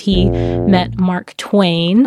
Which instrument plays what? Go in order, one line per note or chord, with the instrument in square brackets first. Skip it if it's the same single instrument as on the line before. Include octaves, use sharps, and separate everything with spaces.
[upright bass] A#1 A2 [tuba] F2